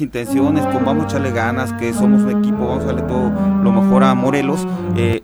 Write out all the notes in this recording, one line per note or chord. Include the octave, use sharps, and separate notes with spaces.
G2 C#4
C4
A#3
G#3
G#3
E2 C#3 A3
G#3
G3
G3
F#3
F#3
G2 F3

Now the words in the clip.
intenciones, con vamos a echarle ganas, que somos un equipo, vamos a darle todo lo mejor a Morelos, eh,